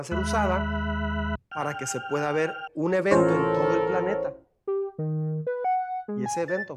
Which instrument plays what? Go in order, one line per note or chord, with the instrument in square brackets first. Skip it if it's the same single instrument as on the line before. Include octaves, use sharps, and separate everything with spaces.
[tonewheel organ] D#2 G#3 E5 B5 F#6
G5 F6
[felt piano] A1 F4 [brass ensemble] A4 A#4 [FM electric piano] C5 C#5
[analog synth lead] G4
D#3
B4
F#5
G#3
G#5
A6